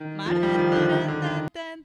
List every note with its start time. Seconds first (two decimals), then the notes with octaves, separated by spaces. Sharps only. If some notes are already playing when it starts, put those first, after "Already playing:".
Already playing: D#3
0.26 F3
0.43 G3
0.54 D#3
0.59 F3
0.72 D3
0.76 D#3
0.92 D#3
1.08 D3
1.24 D#3